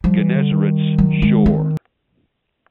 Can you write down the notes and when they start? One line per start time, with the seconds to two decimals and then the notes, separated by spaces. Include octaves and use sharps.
0.04 F3 G3
0.20 E3
0.36 D3
0.52 D#3
0.98 F#3
1.22 G#3
1.46 C4